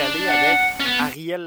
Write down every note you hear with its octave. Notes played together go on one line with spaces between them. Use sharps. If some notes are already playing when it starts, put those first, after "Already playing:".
Already playing: D4
F#5
C#4
B3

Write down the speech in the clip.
aller avec Ariel